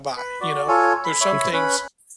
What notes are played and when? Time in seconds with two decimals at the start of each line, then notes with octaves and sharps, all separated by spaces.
0.17 B4
0.41 F#4 D5
0.68 F4 A4 C#5 G#5
1.05 B5
1.21 C#5 E5 B5
1.53 C#4 B4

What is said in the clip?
buy. You know, there's some Okay. things